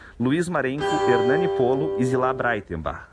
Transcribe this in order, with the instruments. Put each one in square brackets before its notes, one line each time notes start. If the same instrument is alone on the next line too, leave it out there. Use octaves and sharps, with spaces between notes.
[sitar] G2 G4